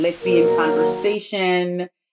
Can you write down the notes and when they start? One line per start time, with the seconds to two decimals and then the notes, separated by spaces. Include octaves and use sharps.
0.23 B2 F#3 A#3 A#4
0.57 D#3 F#3 A#3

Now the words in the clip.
Let's be in conversation.